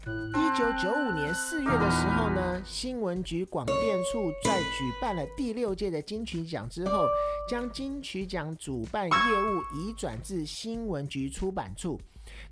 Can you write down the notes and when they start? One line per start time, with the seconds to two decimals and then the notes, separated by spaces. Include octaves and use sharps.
0.06 A2 F#6
0.34 C4 A5
1.66 E2 D#4 A#4 D6 F6
1.80 A#2 B4 C6
3.68 C#5
4.45 B4
6.86 D5
9.11 C#6 E6 G#6